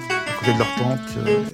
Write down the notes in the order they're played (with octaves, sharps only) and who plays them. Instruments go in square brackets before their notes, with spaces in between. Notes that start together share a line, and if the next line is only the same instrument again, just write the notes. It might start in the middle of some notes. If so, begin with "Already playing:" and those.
Already playing: [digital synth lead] E4
[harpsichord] F#4
D4
C#4
C#4
[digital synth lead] A3
[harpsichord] G#3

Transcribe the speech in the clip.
à côté de leur tente. euh,